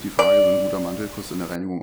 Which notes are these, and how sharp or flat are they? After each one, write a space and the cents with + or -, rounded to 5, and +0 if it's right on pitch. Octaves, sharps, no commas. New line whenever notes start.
D5 -10